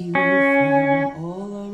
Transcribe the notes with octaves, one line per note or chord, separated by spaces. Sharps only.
C#4